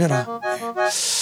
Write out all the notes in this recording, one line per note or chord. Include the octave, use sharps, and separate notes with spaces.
F#4 D#5 G#5
A#3
F#4 D#5 G#5
A#3
F#4 D#5 G#5